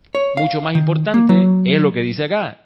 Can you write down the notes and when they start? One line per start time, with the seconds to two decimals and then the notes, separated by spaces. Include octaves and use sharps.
0.15 C#5
0.37 F5
0.75 D#3
1.14 A#3
1.29 F#3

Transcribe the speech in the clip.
Mucho más importante es lo que dice acá.